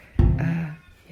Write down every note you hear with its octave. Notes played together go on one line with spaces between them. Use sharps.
C3